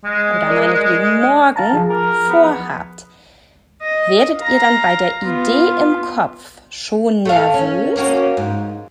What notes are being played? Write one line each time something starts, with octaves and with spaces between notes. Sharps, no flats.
G#3
A#4 D5
F5 A5 A#5
F3 G#4
A#4
B3
D#5
F5 A#5
B3 F4
A3 A4 F5
C#4
A#3 C#4 F#4
G#2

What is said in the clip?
oder meinetwegen morgen vorhabt, werdet ihr dann bei der Idee im Kopf schon nervös?